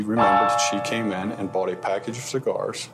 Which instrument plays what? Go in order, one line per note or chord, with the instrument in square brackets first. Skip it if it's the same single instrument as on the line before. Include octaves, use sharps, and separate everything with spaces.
[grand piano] D5 F5 G#5 A5 C#6 E6